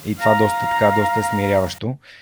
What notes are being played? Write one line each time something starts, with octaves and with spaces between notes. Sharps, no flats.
F5 A#5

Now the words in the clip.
и това доста така, доста е смиряващо.